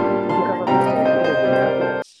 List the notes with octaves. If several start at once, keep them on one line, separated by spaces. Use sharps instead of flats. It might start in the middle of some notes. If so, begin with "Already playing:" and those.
Already playing: A#2 G3 A#3 D4 A5 C6
A5 C6
C3 G3 C4 G5 A#5
D#5 G5
C5 D#5
C5 D#5
C3 G3 C4 D5
C5
A#4 D5
A4 C5